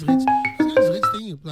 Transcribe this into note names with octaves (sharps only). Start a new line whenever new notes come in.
C4
G#5
C#7
D#4
C5
E6